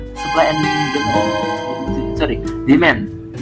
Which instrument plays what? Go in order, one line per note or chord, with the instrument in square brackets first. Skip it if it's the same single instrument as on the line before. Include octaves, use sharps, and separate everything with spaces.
[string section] G#5 C6 G6
[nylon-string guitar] D#4 E4